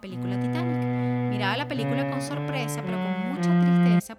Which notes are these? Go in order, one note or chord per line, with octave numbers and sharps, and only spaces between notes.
B2
C#3
D3
F#3
F3